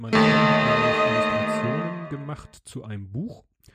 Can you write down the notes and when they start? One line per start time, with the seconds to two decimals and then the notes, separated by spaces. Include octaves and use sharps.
0.13 D#2 A3 D#5